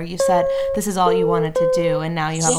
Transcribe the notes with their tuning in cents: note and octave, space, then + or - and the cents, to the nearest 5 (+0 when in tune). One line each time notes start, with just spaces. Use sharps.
C#5 -35
A4 +45
C5 -30